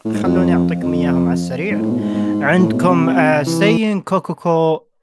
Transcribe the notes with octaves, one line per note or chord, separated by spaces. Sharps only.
A2
G#2
F2
F2
G#2
A2
B2
G#2
G#2
A2
B2
C3
E3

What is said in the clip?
خلوني أعطيكم إياهم على السريع. عندكم آه، سين كوكوكو